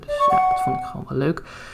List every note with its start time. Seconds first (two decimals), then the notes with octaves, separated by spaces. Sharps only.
0.08 D5
0.19 C#6
0.30 F#5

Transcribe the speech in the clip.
Dus ja, dat vond ik gewoon wel leuk.